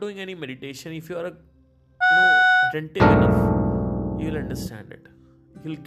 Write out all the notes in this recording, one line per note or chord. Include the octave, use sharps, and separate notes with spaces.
F#5
B1 F2 G#2 A3 D4 A#4